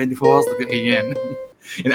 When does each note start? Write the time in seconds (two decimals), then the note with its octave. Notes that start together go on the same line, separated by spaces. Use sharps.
0.24 A#4
0.47 B4
0.69 B4
0.91 C5
1.15 C5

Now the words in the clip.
عندي فواز طبيعيين. يعني